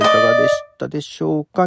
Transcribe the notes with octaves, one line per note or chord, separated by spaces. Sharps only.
D5 D#5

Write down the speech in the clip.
いかがでしたでしょうか？